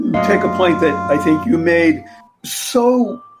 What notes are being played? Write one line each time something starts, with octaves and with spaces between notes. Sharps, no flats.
F#2 F#3 A3 A#3 D4 F4 D#5 F5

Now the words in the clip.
take a point that I think you made so